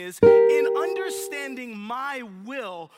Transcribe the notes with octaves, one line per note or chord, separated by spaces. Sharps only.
G4 A#4